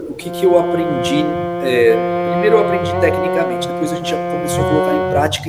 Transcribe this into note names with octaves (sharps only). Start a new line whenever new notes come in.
F3
F3
F#3
F3
F3
F#3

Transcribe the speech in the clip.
o que, que eu aprendi? É, primeiro eu aprendi tecnicamente, depois a gente já começou a colocar em prática